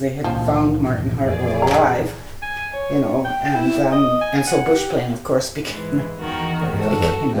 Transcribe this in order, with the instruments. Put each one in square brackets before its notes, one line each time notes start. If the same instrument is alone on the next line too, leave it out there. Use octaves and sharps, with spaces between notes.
[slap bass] C#2 D4 [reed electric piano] A#2 C#3 E3 [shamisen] F3
[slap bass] B1 F2 [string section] A2
[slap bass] F2 [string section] G#4 D5
[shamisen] A#5
[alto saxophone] G#5
C#5
G5
E4
D#5
G#5
F#5
G4
[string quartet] G#2 E3 G#3
E2 D#3 F#4 A#4
F#4 A4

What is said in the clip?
they had found Martin Hartwell alive, you know, and um, and so Bush Plane, of course, became Oh, yeah, became that,